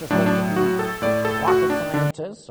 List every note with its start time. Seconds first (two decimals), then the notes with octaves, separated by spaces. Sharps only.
0.10 A2 F#3 A3 D4
0.26 D4
0.56 F#4
0.79 A4
1.02 A2 A3 D5
1.25 A4
1.48 F#4
1.70 D4
1.94 D3 D4